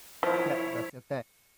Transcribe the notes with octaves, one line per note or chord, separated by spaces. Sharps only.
F3 E4 C#5